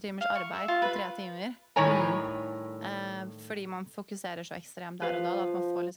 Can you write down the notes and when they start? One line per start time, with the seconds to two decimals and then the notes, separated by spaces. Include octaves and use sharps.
0.21 F5
0.35 C#6
0.53 E5
0.68 F4
0.82 B4
1.76 A2 D#3 G3 C#5 G#5 A#5
5.02 F3 B4 F5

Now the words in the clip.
timers arbeid på tre timer. Mm. Eh, fordi man fokuserer så ekstremt der og da, da at man får litt